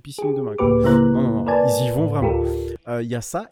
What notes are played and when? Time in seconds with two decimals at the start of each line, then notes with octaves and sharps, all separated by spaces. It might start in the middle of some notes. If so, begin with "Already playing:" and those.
0.18 G4 G#4
0.58 C#2 A2 A#3 G4 B4 D6
0.84 C#3 A#3 E4 C5 A#5 F#6
1.47 A#4 B4 D5 G#5 A5
1.99 A2
2.21 D2 F4 G4 A4 A#4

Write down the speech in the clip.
piscine demain, quoi. Non, non, non, ils y vont vraiment. Euh, Il y a ça.